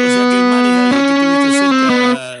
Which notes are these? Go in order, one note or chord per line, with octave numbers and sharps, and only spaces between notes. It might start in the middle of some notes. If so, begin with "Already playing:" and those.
Already playing: B3
C#4
C4
B3